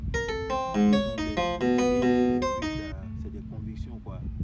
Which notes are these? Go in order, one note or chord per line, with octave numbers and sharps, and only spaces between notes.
A#4
A4
C4
G#2
C#5
D#4
F3
B2
B3
B2
C5
D#4